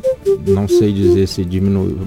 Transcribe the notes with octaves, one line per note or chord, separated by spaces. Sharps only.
C5
G4
G4
F4
F4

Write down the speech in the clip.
não sei dizer se diminuiu.